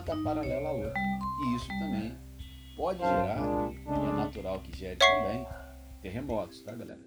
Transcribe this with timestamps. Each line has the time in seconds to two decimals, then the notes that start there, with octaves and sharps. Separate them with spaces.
0.12 D#4
0.43 C#5
0.96 G3
1.21 C6
1.70 G3
3.00 F#2 C5 F5 A5
3.35 A#2 G#3 D4
3.87 C#3 G#3 A3 D4
5.01 C#5 E5 F#5 C#6 B6 C7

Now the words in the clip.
está paralela à outra. E isso também pode gerar e é natural que gere também terremotos, tá, galera?